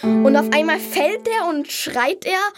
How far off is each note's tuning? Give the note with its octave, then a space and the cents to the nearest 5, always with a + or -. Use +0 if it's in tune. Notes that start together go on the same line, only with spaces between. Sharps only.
A3 +0 G4 -10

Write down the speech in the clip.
Und auf einmal fällt er und schreit er